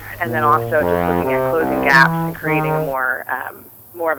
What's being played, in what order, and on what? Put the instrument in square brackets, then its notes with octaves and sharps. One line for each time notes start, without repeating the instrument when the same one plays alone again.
[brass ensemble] A#2
F2
C3
C2
E3
D#3